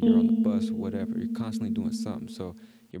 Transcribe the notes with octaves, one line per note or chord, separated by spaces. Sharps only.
A3 A#3